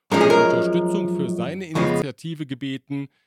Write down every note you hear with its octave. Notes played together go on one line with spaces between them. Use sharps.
F#2 F3 G#3 C#4 A#4
G#4
A#4
F2 C#3 G#3 B3